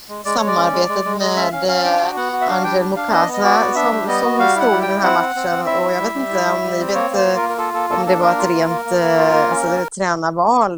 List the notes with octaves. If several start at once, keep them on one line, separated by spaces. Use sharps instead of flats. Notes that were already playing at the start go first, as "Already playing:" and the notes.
G#3
G#3 D5
G#3 C#5
D5
C#4
G#3
G#3
G#3
G#3 D#5
C#4 E5
C#4 F5
C#4 F5
D4 G5
F#4
B3 F#5
F#4
E5
D4 F5
G3 G5
D4
D4 F5
B3 D#5
B3
D#5
F#4 D5
B3
D4 E5
G3
B3 D#5
F#4
G3 F5
E4 F#5
G3
E4 G5
C4 F#5
C4
C4
C4
E4 E5
E4
G3
G3
E4
G3
G3
C4
A#3 C#5
A#3 C5
F4
A#4
A#3
A#4
F4 A4
A#3 A4
A#3 A4
D4 A4
A#3 A#4
F4
A#3
A#3
A#3
A#3
F4
A#3
C#4
A#3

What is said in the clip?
samarbetet med eh, Angel Mukasa som, som stod den här matchen och jag vet inte om ni vet eh, om det var ett rent eh, alltså det, tränarval.